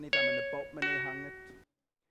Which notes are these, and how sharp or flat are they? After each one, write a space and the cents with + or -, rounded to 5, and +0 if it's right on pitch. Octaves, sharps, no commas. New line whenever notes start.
C#5 -5
F#4 +25